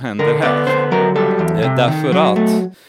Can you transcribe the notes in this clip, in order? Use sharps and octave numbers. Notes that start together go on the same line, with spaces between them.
D3 A#4
B3 D5
D3 C5
F#3 A#4
G3 A4
E2
C3
D#3
F#3
A3